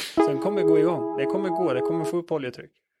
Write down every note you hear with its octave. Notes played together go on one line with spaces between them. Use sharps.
E4 G#4